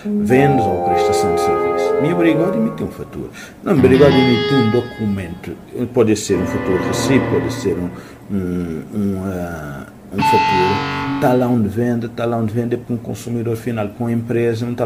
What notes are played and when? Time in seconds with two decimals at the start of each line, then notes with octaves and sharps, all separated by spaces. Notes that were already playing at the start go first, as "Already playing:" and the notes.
0.04 G#3
0.30 F2 G5
0.89 G#4
1.84 A4
2.27 D#3 C#5
3.78 F#2
3.95 E3
4.11 G#4
6.29 D#2 A#2 C#3 C4 D4 B4
10.20 C#3 A5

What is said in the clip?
vendas ou prestação de serviço, me é obrigado a emitir uma fatura. Não me é obrigado a emitir um documento. Pode ser um fatura recibo, pode ser um, um, um, uh, um fatura onde vende, está lá onde vende é para um consumidor final, para empresa, não está